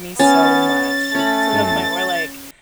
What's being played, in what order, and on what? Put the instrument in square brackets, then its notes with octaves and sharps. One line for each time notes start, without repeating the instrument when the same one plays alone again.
[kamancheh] B3 [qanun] C#4 [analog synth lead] A6
[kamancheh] A3 [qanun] C#4 B5